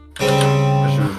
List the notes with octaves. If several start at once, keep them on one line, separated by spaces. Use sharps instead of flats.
C#3 G3 C4